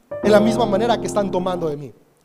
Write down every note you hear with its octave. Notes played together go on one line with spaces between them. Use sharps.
D5
C2 C3 F3 A3 D#5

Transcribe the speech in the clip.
en la misma manera que están tomando de mí?